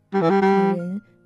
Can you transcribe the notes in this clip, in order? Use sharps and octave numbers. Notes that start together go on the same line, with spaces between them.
G3
E3
G3
G3